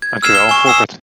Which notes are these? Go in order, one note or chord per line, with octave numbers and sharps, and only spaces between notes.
G#6
E6 F6 G#6 C7 E7
G7
G#5 C#6
D#6 E6 C7 E7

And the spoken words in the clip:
Dankjewel, Volkert.